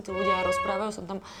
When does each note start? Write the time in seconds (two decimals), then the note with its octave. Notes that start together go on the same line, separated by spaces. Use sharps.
0.13 C#5